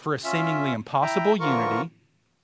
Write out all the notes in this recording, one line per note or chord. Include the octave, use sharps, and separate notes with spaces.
C#4 F4 E5
E4 E5 G5 A#5
D3 E3 F3 F4 A#4 C#6